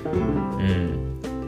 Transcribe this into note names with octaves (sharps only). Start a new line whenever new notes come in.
D#3
F#3
A2
D3
G3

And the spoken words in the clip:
うん。